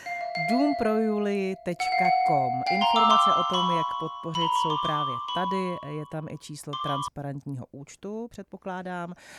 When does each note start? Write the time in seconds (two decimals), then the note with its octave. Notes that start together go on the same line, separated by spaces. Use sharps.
0.06 F5
0.21 E5
0.35 F5
0.50 E5
1.80 F#5
1.92 F5
2.05 F#5
2.67 F5 G5
2.81 A#5 C6
2.96 D6 E6
3.10 C6 D6
3.54 B5 C#6
4.35 B5
4.41 A#5 C6
4.55 B5 C#6
4.70 C6 D6
4.85 C6 D6
5.28 B5 C#6
6.73 C6 D6
6.87 B5 C#6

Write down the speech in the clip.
důmprojulii.com. Informace o tom, jak podpořit, jsou právě tady. Je tam i číslo transparentního účtu, předpokládám.